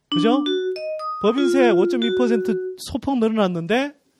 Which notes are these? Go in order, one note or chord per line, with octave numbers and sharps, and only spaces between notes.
D4
F#4
D#5
D#6
F4
F#4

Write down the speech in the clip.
그죠? 법인세 5.2% 소폭 늘어났는데